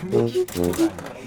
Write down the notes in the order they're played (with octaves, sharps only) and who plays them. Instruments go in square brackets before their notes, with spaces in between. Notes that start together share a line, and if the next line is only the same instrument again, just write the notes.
[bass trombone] A#2 [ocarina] G#4
[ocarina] F#4
[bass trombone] F2
[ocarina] E4